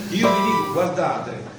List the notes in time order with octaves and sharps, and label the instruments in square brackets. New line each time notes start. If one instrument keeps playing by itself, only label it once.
[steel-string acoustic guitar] G4 [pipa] C5 D5 E5 [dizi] B5